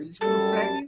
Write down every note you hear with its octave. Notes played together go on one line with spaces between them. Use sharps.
F#2 G3 A4 A5